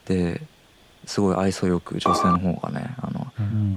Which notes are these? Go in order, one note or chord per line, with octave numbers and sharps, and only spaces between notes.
D6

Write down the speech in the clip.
ですごい愛想よく女性の方がねあの、ううん。